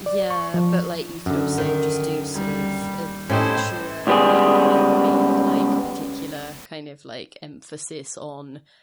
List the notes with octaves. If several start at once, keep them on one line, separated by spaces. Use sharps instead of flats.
D5
C#6
F3
F#2 D3
D#3
D#2 G3
A2 C#4 G4 A4 C5 D#5
C#2 G3 B3 G#4